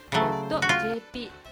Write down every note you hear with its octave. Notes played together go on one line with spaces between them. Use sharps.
C#3 F#3 A3
F#4
F4